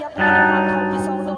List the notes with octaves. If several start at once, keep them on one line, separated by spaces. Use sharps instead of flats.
G2 F#3 D#4 A5